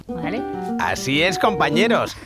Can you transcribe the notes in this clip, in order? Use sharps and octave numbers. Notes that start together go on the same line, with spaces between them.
B3
D4
G4
F#3
A#3
G3
G3
G3
F#4
A#4
E3
A#3
E3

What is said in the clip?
¿Vale? Así es, compañeros.